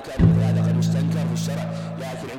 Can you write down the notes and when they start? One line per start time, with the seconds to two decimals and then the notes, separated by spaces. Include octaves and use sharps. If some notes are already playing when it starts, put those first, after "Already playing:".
0.19 A2 E3